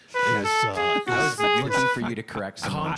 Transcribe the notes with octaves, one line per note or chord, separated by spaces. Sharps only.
B4
A4
G#4
F#4
G#4
B4